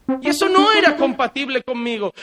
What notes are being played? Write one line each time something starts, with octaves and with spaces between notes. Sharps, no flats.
C4
D4
E4
D4
E4
D4
E4